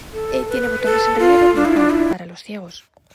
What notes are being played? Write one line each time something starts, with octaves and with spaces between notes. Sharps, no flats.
A4
B4
A4
F4
D4
E4
D4
E4